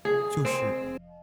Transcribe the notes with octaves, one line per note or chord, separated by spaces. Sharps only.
G#4
C4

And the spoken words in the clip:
就是